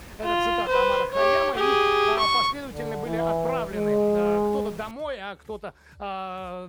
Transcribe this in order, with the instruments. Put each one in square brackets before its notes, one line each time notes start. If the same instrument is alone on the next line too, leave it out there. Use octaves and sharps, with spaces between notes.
[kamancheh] F4
B4 C5
G4 C#5
G4 G#4
C#6
[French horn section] D3
E3
G#3